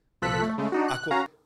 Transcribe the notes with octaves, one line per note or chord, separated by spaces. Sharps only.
C2 F3 A4 F#6 B6
A3
C#3 G#3 A3
D4 D#4 F#4
F#6
C#4 F#4 F5 A#5